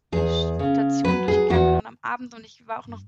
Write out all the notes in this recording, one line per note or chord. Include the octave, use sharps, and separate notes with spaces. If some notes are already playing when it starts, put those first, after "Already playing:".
E2 G#4
C#3
F#3 B4
G#4
E2 F#4